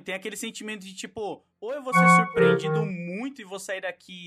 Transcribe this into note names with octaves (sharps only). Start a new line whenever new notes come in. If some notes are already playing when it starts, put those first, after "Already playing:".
F3 F#5 C#6
C#3 F3 E4 G4 A4 A#4
D#3